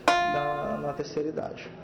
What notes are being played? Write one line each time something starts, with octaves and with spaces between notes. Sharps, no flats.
F4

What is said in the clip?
na, na terceira idade.